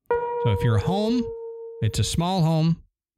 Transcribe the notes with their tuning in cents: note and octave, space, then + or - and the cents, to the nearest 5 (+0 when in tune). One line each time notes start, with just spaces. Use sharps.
A#4 +40
A#4 -30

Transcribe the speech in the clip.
So if you're home, it's a small home,